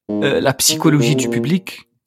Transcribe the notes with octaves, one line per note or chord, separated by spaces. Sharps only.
G#2
D#3
C3
A#2
C3
A#2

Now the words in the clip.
euh, la psychologie du public,